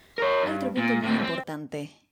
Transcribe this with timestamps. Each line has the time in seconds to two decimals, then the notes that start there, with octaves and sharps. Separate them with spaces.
0.18 A#4 C#5
0.43 G2
0.78 A#2
1.04 A2 C4
1.22 C4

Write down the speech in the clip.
Hay otro punto muy importante.